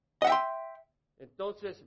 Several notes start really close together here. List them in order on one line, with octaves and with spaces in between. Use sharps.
D#5 F#5 E5 G5 C6